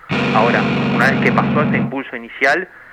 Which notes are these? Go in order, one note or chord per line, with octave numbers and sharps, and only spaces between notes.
C#3 F#3 G#3 A#3 B3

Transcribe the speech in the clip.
Ahora, una vez que pasó ese impulso inicial,